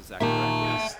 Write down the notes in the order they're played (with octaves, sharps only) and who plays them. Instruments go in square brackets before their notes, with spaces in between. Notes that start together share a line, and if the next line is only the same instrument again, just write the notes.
[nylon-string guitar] A#2 D#3 G4 [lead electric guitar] E5 A5